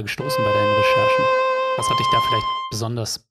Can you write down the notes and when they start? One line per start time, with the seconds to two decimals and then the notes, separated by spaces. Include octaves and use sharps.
0.24 C5
1.82 C6